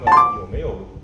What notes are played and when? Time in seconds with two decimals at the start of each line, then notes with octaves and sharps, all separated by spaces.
0.07 A5
0.12 C6
0.17 D6